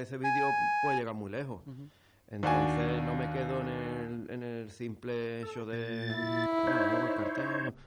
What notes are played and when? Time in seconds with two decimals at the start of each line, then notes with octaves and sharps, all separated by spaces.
0.24 G#5
2.43 D#2 D4 F#4 G#5
5.43 A4
5.73 A#2 A6
6.15 E4
6.67 D#4 C5 C#5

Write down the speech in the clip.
ese vídeo puede llegar muy lejos. Entonces no me quedo en el, en el simple hecho de eh, algo el cartel. No.